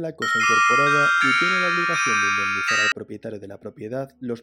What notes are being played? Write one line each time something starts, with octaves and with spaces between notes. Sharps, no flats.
E6 F6 A#6 G7
D6 F6 C7 D#7
F6 G6
E6 G#6 A6 C#7 D7 F7
D6 G6 D7 D#7
D#6 G#6 A#6 B6 E7 F7